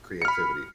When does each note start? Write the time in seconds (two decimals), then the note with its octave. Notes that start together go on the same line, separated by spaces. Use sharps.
0.22 C#7
0.25 F6
0.28 B5